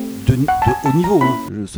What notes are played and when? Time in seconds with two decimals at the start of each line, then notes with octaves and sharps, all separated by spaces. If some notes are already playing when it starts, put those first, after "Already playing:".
Already playing: A3 C4 G4
0.48 F#5
0.62 A5
0.68 G#5
0.86 A5
1.04 A#5
1.21 A#3 C#4 E4 B5